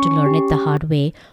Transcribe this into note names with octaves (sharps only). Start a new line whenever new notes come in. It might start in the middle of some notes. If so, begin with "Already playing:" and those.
Already playing: C#4 C#6
G4